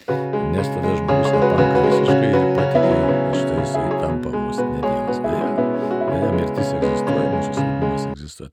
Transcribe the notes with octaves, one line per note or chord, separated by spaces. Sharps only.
C#3 F#4 B4
G#3
C#3
G#3
C#3 G#4 C#5
G#4 C#5
G#3
F#4 B4
C#3 F#4 B4
F#4 B4
G#3
F#4 B4
C#3 C#4 F#4
F#3 F#4 B4
C#3 C#4 F#4
B3 E4
F#3
C#4
C#4
C#3 B3
F#3 C#4
C#3
E4 G#4
F#3
G#4 C#5
B2
G#3
B2 F#4 B4
G#3 G#4 C#5
B2 F#4 B4
E4 G#4
G#3
C#4 F#4
B2 B3 E4
C#4
G#3
F#4
E4
C#3 C#4
B3 E4
G#3
C#3 C#4
G#3 B3
C#3 C#4
G#3
C#3
G#3